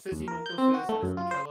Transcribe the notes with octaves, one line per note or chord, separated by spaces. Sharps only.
D#2
A#4
G6
C4
F#4
A3
F#2
F4
C5